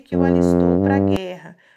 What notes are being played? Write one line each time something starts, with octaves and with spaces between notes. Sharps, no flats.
F2
G2